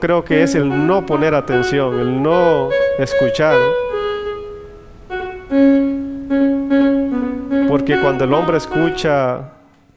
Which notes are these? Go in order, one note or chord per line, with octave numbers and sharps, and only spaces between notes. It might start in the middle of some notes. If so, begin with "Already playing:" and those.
C#4
F#4
D#4
F#4
G#4
B4
C#5
C#5
B4
G#4
F#4
C#4
C#4
C#4
B3
C#4
F#4
D#4
F#4